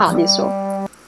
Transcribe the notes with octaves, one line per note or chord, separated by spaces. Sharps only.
G3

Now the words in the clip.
好，你说。